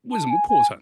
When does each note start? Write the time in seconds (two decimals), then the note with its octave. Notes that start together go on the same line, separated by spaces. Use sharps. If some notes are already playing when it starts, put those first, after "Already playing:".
0.11 A5
0.30 G#5
0.48 G#5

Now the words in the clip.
为什么破产？